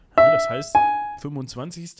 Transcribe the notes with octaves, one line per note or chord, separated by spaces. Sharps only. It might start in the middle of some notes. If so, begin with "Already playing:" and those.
E5
G#5